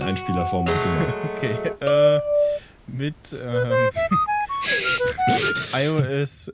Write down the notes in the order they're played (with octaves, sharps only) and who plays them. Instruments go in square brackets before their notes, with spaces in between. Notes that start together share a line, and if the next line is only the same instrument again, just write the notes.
[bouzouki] F#4
F#3 G#3 A3
D5
[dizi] B4
C5
E5
D#6
G#5
C#6
G#6
F6
B4
F#5
F6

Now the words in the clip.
Einspieler vor, mach du mal. Okay, äh, mit ähm, iOS,